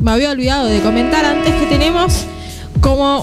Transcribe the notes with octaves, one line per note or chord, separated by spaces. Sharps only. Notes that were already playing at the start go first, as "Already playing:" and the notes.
G#3 E4 F#4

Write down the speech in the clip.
me había olvidado de comentar antes que tenemos como